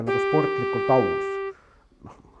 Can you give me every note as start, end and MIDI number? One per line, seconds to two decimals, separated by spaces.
0.07 1.49 67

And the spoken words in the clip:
on nagu sportlikult aus